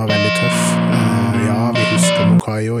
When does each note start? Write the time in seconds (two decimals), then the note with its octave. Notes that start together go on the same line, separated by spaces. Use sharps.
0.09 F3 D#5
0.51 A#2
0.92 A#2
1.34 A#2
1.75 F3 D#5
2.03 D5
2.17 F3